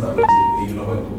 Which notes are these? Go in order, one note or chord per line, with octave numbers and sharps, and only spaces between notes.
A#4
A5
A#5